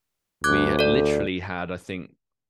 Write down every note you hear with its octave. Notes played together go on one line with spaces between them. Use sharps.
D2 D6 F#6 G#6
A4 D5